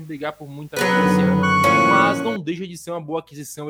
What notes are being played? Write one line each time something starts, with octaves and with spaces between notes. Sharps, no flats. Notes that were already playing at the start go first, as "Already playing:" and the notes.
F#3 B3 B4
F#2 D3 D#3
C#6 F#6
A2 F3 A#3 C#4